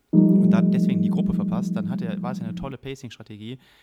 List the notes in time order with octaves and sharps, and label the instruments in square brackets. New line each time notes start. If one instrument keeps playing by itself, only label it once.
[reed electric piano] F3 G3 A3 D#4